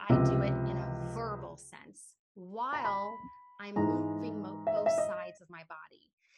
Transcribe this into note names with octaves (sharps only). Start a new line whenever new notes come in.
C#2 C3 F3
A#5
B5
G#2 E3 G#3 A#5
E5
D#5
E5
D#5